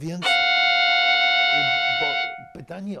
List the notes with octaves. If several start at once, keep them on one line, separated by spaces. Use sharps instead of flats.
F5 F#5